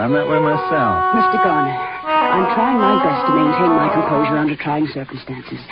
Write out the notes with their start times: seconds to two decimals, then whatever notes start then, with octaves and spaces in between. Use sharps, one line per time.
0.08 B4
0.32 A#4
0.53 F#4
2.05 D#4
2.22 B3
2.38 A#3
2.49 A#3
2.55 B3
2.78 C4
3.00 C#4
3.15 B3
3.22 C4
3.45 B3
3.68 A3
3.84 G3
3.90 G#3
4.04 A#3
4.12 A3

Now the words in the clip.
I'm that way myself. Mr. Garner, I'm trying my best to maintain my composure under trying circumstances.